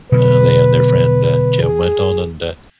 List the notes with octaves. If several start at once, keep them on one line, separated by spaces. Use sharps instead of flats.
B2 D3 F#3 B4
G#4